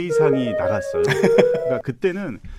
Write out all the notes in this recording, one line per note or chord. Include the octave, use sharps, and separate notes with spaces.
A#4
G#4
D#5
D#5
C#5
G#4
G4
A#4
B4
E5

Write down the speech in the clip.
이상이 나갔어요. 그러니까 그때는